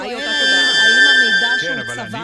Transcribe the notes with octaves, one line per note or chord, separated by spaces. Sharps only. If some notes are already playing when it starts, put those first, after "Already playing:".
G6 A6